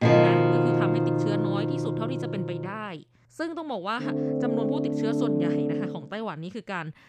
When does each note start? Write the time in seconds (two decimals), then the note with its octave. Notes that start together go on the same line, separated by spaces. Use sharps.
0.01 B2 D#3 F3
4.00 D3 A3 C4